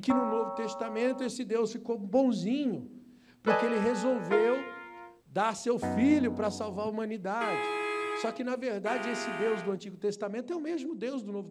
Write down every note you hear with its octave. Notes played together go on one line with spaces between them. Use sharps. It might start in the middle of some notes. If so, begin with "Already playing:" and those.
C#5 G5 A#5 C#6 E6
A4 B4 D5 D#5 G#5 A5
F4 A#4 F5
F#2 B3 D#4
E4 F4 G#4
C#3 G#3 A3 F4 G4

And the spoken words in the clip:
que no Novo Testamento esse Deus ficou bonzinho, porque ele resolveu dar seu filho para salvar a humanidade. Só que, na verdade, esse Deus do Antigo Testamento é o mesmo Deus do Novo